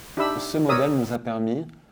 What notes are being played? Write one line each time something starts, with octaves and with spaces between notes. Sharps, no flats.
D4 D#4 G4 E5 B5 E6
A#4 C#5 D5 D#6 E6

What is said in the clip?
ce modèle nous a permis